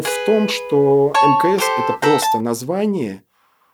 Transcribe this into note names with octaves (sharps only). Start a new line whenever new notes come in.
G#4 B4
C#5 A5 C#6
G4 A4 C5
A4 B4 G5 A#5
A5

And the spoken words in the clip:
в том, что МКС– это просто название